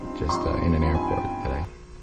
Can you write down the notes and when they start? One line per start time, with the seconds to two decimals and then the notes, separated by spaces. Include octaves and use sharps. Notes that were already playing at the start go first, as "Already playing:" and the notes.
Already playing: G2 F3 C4 D#4 C6
0.29 G2 F3 C4 D#4 C6
0.81 G2 F3 C4 D#4 B5
0.95 G#5
1.08 G5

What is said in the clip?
just uh, in an airport that I,